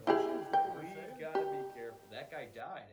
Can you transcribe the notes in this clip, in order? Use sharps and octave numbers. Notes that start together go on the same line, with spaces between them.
E4 G4 G#4
G5
G4